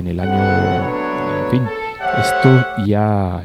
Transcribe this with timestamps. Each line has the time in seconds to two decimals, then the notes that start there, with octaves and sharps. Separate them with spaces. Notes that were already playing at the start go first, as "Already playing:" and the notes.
0.22 B1 A2 C4 A4 F#5
0.80 F#3 A3 B3 D4 B4 C#5
1.65 A4
2.01 A3 G4 C5 C#5 E5 F#5